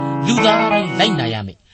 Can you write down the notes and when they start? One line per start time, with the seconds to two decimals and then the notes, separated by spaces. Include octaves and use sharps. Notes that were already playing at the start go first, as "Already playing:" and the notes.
Already playing: C#3 E3 G3
0.37 E3 G3 A3 B3 A4
0.48 G#3 G#4
0.59 A3 A4
0.71 G#3 G#4
0.82 F#3 F#4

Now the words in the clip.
လူသားတိုင်းလိုက်နာရမယ်